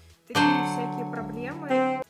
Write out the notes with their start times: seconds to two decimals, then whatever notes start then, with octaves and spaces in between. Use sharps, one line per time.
0.35 D3 F#3 C5
1.70 C4